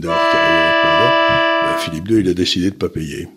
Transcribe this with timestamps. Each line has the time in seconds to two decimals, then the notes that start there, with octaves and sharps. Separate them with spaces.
0.08 E4 D5